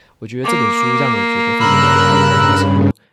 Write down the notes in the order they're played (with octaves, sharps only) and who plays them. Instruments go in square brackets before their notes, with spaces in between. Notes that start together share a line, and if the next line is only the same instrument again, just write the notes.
[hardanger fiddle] A#3 [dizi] D6
[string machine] G2 C#3 [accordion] A#4 E6 F#6 [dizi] B5